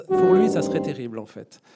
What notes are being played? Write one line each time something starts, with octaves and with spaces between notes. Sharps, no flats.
A1 G2 D#3 F#4
C4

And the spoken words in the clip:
pour lui, ça serait terrible, en fait.